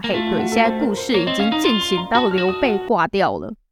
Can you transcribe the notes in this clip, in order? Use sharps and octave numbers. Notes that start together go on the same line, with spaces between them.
A#3
A3 F4
F4
F#4
A4
C5
A#4
A#4
C5
A#3 C#5
C4 D#5
C#4 F5
D#4 A#5
F4 C6
C6
A#5
F#4 A5
F6
F#4
D#6
F#5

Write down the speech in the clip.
嘿，对，现在故事已经进行到刘备挂掉了。